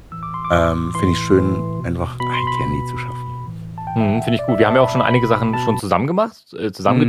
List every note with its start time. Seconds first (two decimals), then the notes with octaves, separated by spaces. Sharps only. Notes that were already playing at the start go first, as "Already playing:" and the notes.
0.12 A2 E3 E6
0.23 D6
0.34 C6
0.45 D6
0.53 A2 E3
0.95 A2 E3 C6
1.37 A2 E3
1.79 B2
2.20 B2 B5
2.34 C6
2.47 B5
2.62 B2
3.03 B2
3.45 A2 E3
3.78 A5
3.87 A2 E3 G5
4.00 E5
4.15 F#5
4.28 B2 E5
4.39 D5
4.49 E5
4.59 E5
4.70 B2 A5
4.84 B5
4.98 B5
5.11 B2 B5
5.53 B2 A5